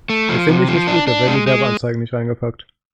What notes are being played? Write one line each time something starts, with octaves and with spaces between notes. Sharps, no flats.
A3
F3
C3
F3
D4
D4
G#3
G#3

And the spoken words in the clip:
Nee, finde ich nicht gut, da werden die Werbeanzeigen nicht reingepackt.